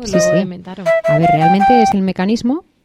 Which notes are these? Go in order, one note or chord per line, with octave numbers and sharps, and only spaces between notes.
D#5
E5
E5
F5
G5
G5